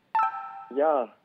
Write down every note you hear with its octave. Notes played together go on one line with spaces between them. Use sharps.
G5 A5 E6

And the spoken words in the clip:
jā,